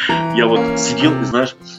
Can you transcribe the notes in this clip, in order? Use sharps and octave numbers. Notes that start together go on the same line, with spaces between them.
E3 A#5
A#3 C#4
C3